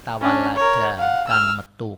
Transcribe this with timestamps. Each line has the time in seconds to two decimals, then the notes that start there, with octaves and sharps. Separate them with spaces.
0.21 C#4 D4
0.55 A#4 C#5
0.97 F5 F#5
1.27 E6 F6